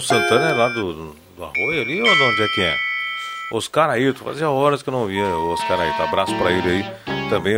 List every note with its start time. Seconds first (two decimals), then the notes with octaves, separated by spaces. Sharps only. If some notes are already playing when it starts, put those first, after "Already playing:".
0.10 F4 G#4 F5 F6 G6 D7
1.55 C#7 D7
2.05 E6 B6 C#7 G7
5.16 A#5
5.60 A3
6.28 A2 F#3 G3 E4
7.07 C#2 G3 C#4 G#6